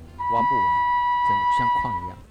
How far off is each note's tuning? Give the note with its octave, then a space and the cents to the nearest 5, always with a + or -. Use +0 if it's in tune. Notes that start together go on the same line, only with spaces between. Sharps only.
B5 -20